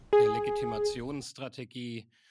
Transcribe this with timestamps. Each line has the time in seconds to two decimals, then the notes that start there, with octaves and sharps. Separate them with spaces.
0.13 G#4